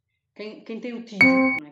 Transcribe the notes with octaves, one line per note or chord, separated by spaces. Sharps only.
C4 C#7